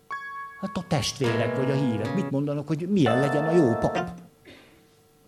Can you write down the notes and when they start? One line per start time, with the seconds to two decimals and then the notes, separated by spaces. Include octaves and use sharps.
0.11 C#6 G#6
1.24 B2 G#3 A#3 E5
2.05 C#3
3.06 A3 A#3 C5 D5 D#5 F#5 E6 A6
3.95 F3 D#4 F4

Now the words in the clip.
Hát a testvérek vagy a hívek mit mondanak, hogy milyen legyen a jó pap.